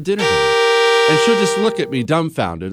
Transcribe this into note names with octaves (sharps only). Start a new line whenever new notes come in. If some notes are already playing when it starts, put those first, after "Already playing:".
G4 A#4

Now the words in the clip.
dinner tonight? And she'll just look at me dumbfounded,